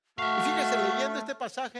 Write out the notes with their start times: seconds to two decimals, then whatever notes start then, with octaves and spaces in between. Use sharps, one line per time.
0.19 A3 F#4 E5 F5 F6